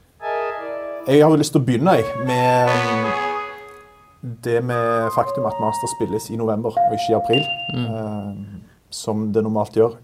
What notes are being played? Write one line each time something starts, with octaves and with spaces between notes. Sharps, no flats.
G#4 A#4 D#5 E5 G#5 A5
E4 D5
C#5
A5
B3 C#5
G#4
D#6
C6
C#5
A#5
F5
F7